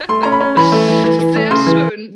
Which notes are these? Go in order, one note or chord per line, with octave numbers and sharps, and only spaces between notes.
A3 C6
C#4 A#5
B5
C#4
E3 B5
A3
E3
E3
E3
A3
C#3 C6
E3